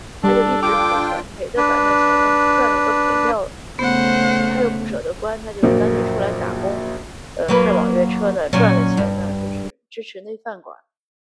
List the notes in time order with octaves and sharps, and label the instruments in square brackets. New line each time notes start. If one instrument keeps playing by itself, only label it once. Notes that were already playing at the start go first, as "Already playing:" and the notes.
[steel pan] G3 [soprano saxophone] D4 [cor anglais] A4
[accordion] D4 F4 G5 [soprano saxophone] D6
[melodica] D4 B4
[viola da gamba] C#3 A3 [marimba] B3 [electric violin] C5 F#5
[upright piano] A#1 F#2 A#3
[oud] F#3 A#3 B4
A#2 F#3 C#4
G2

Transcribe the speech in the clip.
他就一直赔钱，赔的把他前面赚的都赔掉了，他又不舍得关，他就干脆出来打工。呃，开网约车呢，赚了钱呢，就是支持那饭馆。